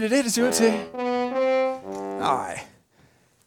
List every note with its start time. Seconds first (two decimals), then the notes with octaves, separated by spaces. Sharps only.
0.39 E2
0.94 B3
1.31 C4
1.83 G2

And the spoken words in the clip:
det er det, det ser ud til? Nej.